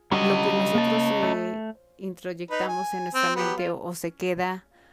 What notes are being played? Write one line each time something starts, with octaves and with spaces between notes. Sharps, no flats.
D3 F#3 G3 C#4 D#5
A#3 A5
A3
D#4 B4
G#5
C4
F#3 B3 G4
F4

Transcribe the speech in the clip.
lo que nosotros eh, introyectamos en nuestra mente o, se queda